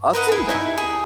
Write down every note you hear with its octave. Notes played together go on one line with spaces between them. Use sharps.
A#4 B4 D#5 F#5
E4 G#4
D#4 E4 E5
G#4